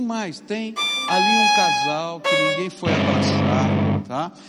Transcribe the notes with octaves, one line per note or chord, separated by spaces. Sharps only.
D6
G#5
C#5
G2 D3 G#3 C4 C#4 E4